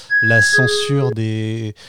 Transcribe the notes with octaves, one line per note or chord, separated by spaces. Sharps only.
G#6
G#4